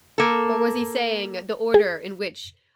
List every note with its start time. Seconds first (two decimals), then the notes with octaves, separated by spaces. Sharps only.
0.18 A#3 A4
1.74 G#4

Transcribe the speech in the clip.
or was he saying the order in which